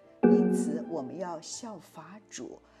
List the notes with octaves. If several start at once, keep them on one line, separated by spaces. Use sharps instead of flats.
F#3 A#3 B3 F#4 G#4